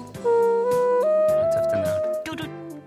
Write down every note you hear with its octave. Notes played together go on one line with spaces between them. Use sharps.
A#4
B4
D#5
E5
D#5